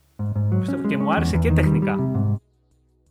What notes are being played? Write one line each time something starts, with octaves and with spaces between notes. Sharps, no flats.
G#2
G#2
F#3
C#4
G#3
C#4
E2
E2
D#3
G3
G3
C3
G#2